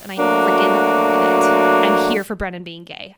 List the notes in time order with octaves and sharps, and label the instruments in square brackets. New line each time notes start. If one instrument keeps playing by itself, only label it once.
[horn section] F#3 A3 A#3 D4 F#4